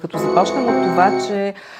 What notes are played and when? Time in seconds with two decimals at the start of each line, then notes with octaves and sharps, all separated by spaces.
0.13 F2 E3 G#3 F#4 C#7
0.68 C3 C4